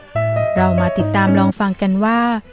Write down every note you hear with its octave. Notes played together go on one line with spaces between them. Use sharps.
A2 E5
D#5
F#2 E5
C#5
G#2 D#4
C#4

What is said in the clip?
เรามาติดตามลองฟังกันว่า